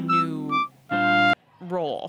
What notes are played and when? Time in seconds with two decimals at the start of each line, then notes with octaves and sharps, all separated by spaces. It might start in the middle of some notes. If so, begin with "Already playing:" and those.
Already playing: G3 C4 F4
0.09 E6
0.51 D6
0.91 A#2 G3 D4 F4 C5 F5